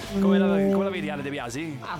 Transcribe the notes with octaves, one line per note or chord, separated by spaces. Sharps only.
G3